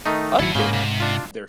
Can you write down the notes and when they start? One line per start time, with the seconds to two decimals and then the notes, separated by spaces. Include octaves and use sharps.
0.06 D#3 A3 D#4
0.40 A1 D#3 F#3 E4 A4 F#5
0.55 G#2 C#3 A#3 A#4 C6
0.73 C3
1.00 D4 F4